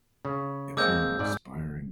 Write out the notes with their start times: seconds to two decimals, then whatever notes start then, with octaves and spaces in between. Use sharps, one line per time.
0.25 C#3
0.77 G#3 A#3 C4 D6 E6 G6
1.19 G#2 D5